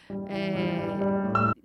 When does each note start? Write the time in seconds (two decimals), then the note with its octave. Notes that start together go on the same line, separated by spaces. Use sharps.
0.10 G3
0.32 E3
0.55 G3
0.79 G3
1.01 G3
1.24 A2
1.35 E6